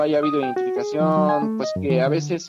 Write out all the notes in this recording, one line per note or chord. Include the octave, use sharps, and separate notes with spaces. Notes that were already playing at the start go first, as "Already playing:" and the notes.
D#6
G5
F#4
G#4
F3
F#3
G#5
A3
D#5
F#2
E3
D3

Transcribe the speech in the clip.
haya habido identificación, pues que a veces